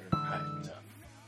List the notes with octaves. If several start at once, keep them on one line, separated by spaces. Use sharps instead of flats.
D3 E3 G#3 E6